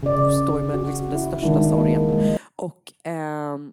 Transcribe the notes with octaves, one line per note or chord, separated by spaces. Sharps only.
C#3 D5
F#4
E4
D#3 G#3 D4 E4
A#3
G#3